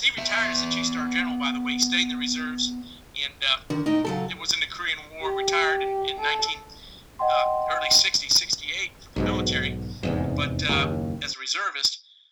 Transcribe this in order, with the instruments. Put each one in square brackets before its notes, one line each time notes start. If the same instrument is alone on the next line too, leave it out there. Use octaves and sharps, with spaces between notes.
[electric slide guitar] B3 E5
[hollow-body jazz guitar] D3 [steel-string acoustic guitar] D#3
[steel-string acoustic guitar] A2 D#5 G5 [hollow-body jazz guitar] D#4
[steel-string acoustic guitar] C#3 F#3 F4 [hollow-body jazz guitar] A4
[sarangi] G4
A4
[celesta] D#5 F#5 G5 C6
[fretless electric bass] B1 G#2 B2
F1 E2 G#2
F#1 D#2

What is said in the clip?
he retired as a two-star general by the way. He stayed in the reserves and uh, it was in the korean war retired in, in 19 uh, early 60 68 from the military but uh, as a reservist.